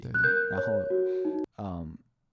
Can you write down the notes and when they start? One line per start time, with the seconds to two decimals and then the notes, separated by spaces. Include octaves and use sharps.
0.14 F#6
0.24 A#4 G6
0.58 C#5
0.90 F#4
1.25 D#4